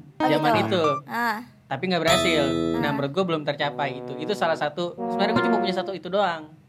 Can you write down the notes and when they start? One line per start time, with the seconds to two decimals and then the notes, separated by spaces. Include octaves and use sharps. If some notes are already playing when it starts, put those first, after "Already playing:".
0.20 D#4
0.54 A2
0.84 D6
2.08 E2 E5 A5 D#6
3.59 B2
4.99 F#3 A#3
5.36 F4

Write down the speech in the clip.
Oh, zaman gitu. itu Ah. tapi nggak berhasil nah Ah. menurut gue belum tercapai itu itu salah satu sebenarnya gue cuma punya satu itu doang